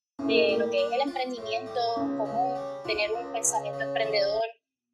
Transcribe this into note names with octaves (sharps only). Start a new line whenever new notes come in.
A2 C#4
A#3
A3
G3 A#3
D4
F4
A2
G3
C#2 C#4
C#3
G3
D4 F4
C#2
C#3
C#3
F3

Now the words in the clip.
de lo que es el emprendimiento, cómo tener un pensamiento emprendedor.